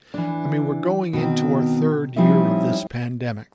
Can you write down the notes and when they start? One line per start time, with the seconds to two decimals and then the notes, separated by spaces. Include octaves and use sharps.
0.14 E3 D4
1.13 B2 D#3 C4
2.16 F3 G3 C4 C#4 D#4 E4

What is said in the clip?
I mean, we're going into our third year of this pandemic.